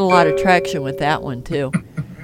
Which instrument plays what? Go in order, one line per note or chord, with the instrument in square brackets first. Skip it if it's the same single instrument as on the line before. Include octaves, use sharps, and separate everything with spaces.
[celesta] G4 C#5 D7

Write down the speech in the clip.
a lot of traction with that one too.